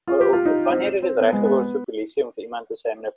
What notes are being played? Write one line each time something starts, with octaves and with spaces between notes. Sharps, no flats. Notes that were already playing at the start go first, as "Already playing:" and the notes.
F4
G4
F4
D#4
C4
C4
B3
G#3
B3